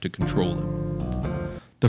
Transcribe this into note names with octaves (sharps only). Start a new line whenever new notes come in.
G#1 D3 F3
B1
F#1 D2 C#3 F3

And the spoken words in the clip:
to control him. The